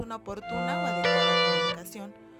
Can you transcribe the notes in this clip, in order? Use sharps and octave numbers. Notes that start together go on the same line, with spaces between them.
F3 F5
B4 D5